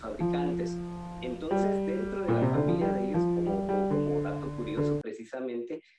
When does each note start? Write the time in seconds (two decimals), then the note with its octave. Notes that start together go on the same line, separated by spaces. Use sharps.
0.20 F3
1.51 G3
2.28 A#2
2.42 C3
2.55 D3
2.68 F3
2.81 G3
3.14 F3
3.46 G3
3.69 G3
3.90 D3
4.77 D3